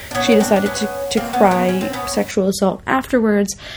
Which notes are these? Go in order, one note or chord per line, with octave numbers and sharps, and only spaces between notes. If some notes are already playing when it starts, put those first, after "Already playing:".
D4
B3 C#4
C#4
C4 D4
D4
B3 C#4
A#3 C4
B3 C#4
B3 C#4
C#4
C4
B3 C#4